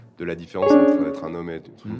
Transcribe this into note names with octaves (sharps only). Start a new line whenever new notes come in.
C#4 D4 G#4 C#5